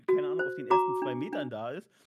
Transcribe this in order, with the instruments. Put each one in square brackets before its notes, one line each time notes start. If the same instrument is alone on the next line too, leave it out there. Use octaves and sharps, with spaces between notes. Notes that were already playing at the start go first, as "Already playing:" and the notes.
[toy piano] F#4
C5
F#4 A#5 D6
D4
D4